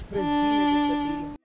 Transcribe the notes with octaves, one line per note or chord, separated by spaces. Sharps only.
D4